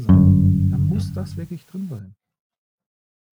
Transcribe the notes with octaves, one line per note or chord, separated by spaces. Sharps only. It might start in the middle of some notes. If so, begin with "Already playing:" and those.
G1 F#2